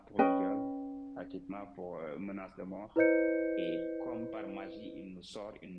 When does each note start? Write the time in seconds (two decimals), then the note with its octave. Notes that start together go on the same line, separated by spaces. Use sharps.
0.19 C#4 B4 D#5 G5
2.96 E4 B4 C5 D#5 G6 C#7